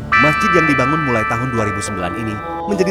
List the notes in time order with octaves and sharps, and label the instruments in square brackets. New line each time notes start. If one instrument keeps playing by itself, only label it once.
[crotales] D6 E6 G6 A6 B6 D7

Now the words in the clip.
masjid yang dibangun mulai tahun 2009 ini menjadi